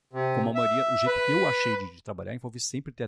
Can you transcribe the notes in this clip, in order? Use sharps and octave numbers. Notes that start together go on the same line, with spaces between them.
C3
E5
B4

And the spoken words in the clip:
como a maioria, o jeito que eu achei de, de trabalhar envolve sempre ter a